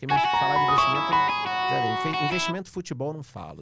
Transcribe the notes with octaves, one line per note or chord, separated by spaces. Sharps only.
F#4 G#5
E4
F#4
A#5
B5
D#6
E4 C#6
E4
F#4 B5
G#4
F#4
F#4
E4